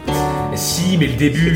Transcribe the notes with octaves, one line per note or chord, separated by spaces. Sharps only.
D3 F#3 D4